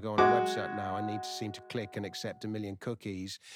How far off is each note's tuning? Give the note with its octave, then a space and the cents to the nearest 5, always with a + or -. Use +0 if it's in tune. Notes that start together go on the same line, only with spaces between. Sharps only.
G#3 +0 F#4 +0 D6 +0